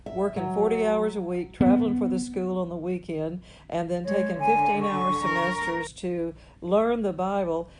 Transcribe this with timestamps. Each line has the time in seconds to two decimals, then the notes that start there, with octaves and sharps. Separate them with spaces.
0.06 E5
0.36 F#3
1.61 B3
4.05 G#3 C#5
4.39 D3 G#5
4.82 C#6
5.24 A#4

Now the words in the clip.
working 40 hours a week, traveling for the school on the weekend, and then taking 15 hour semesters to learn the Bible.